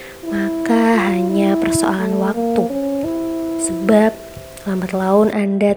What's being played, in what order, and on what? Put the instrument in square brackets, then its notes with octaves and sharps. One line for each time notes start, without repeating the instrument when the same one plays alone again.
[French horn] E4
F4
E4
A3
A#3
C#4
E4